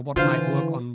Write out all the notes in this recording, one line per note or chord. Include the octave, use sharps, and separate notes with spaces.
D3 E3 F4 C5 F5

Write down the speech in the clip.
what might work on